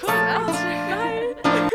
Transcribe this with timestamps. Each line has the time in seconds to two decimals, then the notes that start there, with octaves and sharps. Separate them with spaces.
0.07 A#2 F3 A3 A4 C#5
0.48 E4
0.53 D4 F4
1.44 A2 F3 A#3 D4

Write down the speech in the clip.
korrekt. Nej.